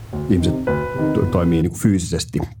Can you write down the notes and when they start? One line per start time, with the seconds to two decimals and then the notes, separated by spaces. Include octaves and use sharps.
0.13 D2
0.40 C3 D#3
0.67 D2 B4
0.94 C3 D#3
1.21 G1